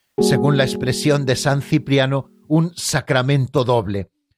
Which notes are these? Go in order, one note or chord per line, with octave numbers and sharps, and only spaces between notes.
G3 A#3 F#4 G#4